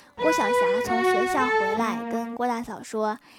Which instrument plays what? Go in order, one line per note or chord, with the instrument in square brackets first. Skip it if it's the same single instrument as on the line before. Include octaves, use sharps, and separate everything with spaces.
[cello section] B4
F#4
A4
A#3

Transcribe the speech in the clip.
郭晓霞从学校回来，跟郭大嫂说